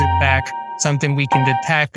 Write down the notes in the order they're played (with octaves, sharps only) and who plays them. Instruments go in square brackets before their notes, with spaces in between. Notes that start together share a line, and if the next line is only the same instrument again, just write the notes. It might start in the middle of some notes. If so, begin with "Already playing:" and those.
Already playing: [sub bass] F2 [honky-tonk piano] G5 A#5
[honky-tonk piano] G5 A#5